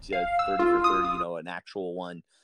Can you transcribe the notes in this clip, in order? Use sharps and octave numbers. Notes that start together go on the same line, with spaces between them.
F5
E6
F4
D#6
D#6